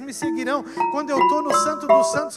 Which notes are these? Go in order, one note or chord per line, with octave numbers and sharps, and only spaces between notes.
E4
F4 A#5
F4 F#4 B5
D5 C6 E6
G4 E5 B5 C#6
A#4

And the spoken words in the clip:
me seguirão. Quando eu estou no Santo dos Santos,